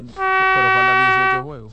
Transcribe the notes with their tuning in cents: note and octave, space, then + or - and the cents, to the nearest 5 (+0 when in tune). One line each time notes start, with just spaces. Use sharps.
F#4 +45